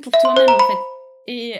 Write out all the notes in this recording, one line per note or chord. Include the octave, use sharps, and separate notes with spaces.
E5
C6
C5
A#5
B5